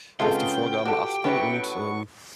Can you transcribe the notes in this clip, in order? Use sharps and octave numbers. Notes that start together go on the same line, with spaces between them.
C#3 G#3 B3 C4 F4 A4 G5
F#4 G4 A4
A2 F#3 B3 C#4 G4 C#6